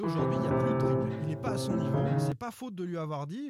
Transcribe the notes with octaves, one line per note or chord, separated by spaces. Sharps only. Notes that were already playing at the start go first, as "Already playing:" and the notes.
E3
C3
A2
C3
A2
C3
A2
C3
A2
C#3
D#3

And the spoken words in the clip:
Aujourd'hui, il n'y a plus de dribble. Il n'est pas à son niveau. C'est pas faute de lui avoir dit.